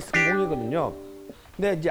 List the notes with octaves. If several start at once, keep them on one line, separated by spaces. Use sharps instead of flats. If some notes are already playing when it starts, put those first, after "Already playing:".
D4 G4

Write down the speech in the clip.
성공이거든요. 근데 이제